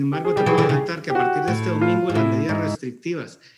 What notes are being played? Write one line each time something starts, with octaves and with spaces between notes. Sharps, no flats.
G4
G#4
G3 G4
E3 F#3 G#4
D3 E3
C#3
G4
F#4
A2
F4
G#2
A2 E4
G#2 D#4